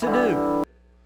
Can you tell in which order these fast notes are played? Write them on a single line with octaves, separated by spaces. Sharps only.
E3 D3 G3